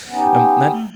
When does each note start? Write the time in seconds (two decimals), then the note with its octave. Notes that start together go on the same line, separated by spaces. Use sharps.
0.07 B3
0.10 C#4
0.14 D#4
0.17 G4